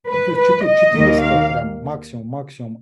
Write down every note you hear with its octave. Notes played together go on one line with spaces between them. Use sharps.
B4
B4
D#5
D#2 D#3 A#3
F5